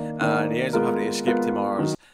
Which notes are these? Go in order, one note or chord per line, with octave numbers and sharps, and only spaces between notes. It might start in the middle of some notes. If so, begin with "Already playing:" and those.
Already playing: D#3 A#3 D4
D#3 A#3 D4
G#3 B3 F4 A#4
G#3 B3 F4 A#4
D#3 F#3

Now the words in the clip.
and he ends up having to escape to Mars,